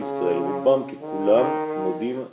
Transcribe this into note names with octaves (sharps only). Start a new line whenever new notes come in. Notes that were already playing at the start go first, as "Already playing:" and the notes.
Already playing: C#3
D#3
D#3
D#3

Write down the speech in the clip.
ישראל, רובם ככולם מודים